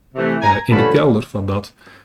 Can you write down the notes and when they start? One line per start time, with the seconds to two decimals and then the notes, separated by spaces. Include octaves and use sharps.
0.14 C3 E3 A3
0.42 G#5 A#5
0.70 G2 D3 F3 A3 C#4 A5 B5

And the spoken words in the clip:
eh, in de kelder van dat,